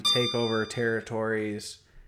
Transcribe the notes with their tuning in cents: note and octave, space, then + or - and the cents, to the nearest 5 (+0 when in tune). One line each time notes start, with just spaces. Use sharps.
D6 +30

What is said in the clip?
take over territories.